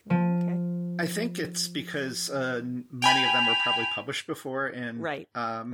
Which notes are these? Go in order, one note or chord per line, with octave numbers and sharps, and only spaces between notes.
F3 D#7
G5 G#5 B5 F7